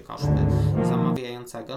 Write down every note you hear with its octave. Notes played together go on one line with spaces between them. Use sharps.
G#1 D2 D3
B2 D#3 F3 A#3